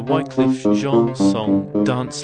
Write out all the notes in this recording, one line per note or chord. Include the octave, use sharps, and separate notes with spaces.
C#3
C3
G#2
A#2
G2
G2
G#2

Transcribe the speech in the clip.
Wyclef Jean song Dance